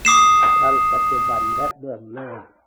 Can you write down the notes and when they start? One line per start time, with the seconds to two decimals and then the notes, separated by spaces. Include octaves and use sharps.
0.05 D6 D#6 C7 E7